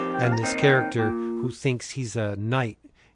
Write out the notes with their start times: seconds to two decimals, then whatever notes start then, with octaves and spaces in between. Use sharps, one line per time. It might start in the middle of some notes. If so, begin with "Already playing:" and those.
Already playing: F2 D#3 C4 G4
0.14 G5
0.24 F5
0.33 A#5
0.43 D#2 D#3 C4 D#4 G5
0.62 G5
0.99 A#2 G5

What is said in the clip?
and this character who thinks he's a knight